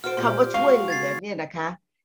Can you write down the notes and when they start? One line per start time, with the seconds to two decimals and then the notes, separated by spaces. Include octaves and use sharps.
0.04 F#4 A4 C5 F6 D7
0.17 A#2 C4 G4 C6
0.54 B2 G#3 F#4 F5 C#6
0.88 G#6 A6 C7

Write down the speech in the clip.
คำว่าช่วยเหลือเนี่ยนะคะ